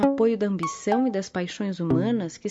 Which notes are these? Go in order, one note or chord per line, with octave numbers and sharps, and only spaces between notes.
C#4
C#6
G5
C3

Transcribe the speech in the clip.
apoio da ambição e das paixões humanas que